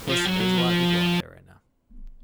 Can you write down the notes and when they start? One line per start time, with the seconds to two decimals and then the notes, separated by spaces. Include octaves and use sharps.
0.08 F3
0.25 F#3
0.40 F#3
0.58 F3